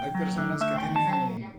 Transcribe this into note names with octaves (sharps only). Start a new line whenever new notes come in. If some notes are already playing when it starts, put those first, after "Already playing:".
Already playing: G5
F#3
D3
A3 E5
G5
E2
A5
F#3
A5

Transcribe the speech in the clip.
hay personas que Gaby sabe de la tienen...